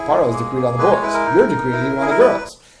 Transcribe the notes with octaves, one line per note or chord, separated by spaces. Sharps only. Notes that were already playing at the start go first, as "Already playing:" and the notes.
Already playing: E4 G#4
G#3
A#3
A#3
G#3 B4
C#5
E4 B4
A#4
D#4
D#4
E4
E4
G#4
A#4
G3 B4